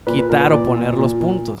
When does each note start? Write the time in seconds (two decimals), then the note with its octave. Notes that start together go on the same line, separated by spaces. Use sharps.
0.07 A#2 B4
0.19 B4
0.29 A#2 A#4
0.41 B4
0.52 A#2 D5
0.76 A#2
0.98 A#2
1.20 A#2